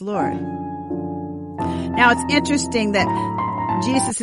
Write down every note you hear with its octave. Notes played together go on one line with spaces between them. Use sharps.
G5
F#2 D3 F3 G#5
F#2 D3 F3
F2 C3 E3 A5
A5
A#5
A5
F2 C3 E3
A2 F#3 B5
A#5
B5
C6
B5
A#5
A2 F#3 A5
G5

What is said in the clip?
Lord. Now it's interesting that Jesus